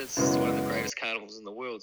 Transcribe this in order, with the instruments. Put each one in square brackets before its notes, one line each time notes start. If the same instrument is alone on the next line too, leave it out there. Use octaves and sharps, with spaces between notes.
[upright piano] F#2 C#3 E3 G#3 B3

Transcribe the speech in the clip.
It's one of the greatest carnivals in the world.